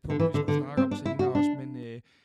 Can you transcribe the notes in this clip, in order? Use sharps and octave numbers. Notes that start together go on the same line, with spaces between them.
D3
E3
D3
D3
C4
D4
E4
F#4
D4